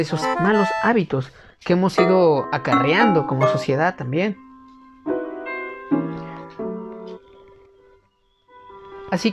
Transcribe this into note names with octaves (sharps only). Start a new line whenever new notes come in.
D#3
C4 A4 B5
F4
E5 A5
E4 G#4 B4 E5 F#5 D#6
C#4 F#5 C#6 E6
D#4 C5 G#5 E6
G4 D#5 A#5 D6
D#4 E4 F#4 B4
E3 A#3 C#4
F#3 A3